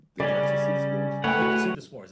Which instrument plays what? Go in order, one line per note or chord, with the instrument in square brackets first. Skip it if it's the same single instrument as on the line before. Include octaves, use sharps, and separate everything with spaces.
[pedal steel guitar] C#3 G3 C#4 [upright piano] D5
[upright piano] A3 G5 [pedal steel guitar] B4 C#5 F#5
[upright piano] F#4